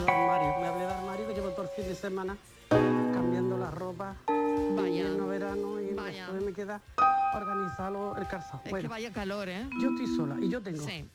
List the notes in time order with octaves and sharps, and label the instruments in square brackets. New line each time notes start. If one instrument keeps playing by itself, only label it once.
[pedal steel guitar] C#5 F#5 G5 B5
[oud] B2 [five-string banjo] D#4 G#4
[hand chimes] D4 A#4 A5
[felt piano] G5 D#6
[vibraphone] B3 E4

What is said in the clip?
Bueno, yo armario. Me hablé de armario que llevo todo el fin de semana cambiando la ropa Vaya. invierno, verano y Vaya. después me queda organizarlo el calzado. Es que vaya calor, ¿eh? Yo estoy sola y yo tengo Sí.